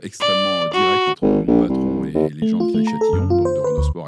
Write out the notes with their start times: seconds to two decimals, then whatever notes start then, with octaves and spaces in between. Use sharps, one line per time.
0.20 D5
0.73 F#4
1.22 G#1
1.47 A#1
1.69 C2
2.14 D#2
2.42 A3
2.60 F4
2.75 A3
2.87 A#5
3.01 A4
3.13 F#2
3.30 F4
3.45 C5
3.64 B4
3.78 D2